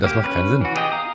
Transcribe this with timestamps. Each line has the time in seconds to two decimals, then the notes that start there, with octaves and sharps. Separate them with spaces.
0.04 A#3 G4
0.24 C#4 B4
0.61 E3 F#4
0.75 B3 G4 G#4 D#5 G5
0.92 F5 A#5 D#6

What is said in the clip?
das macht keinen Sinn.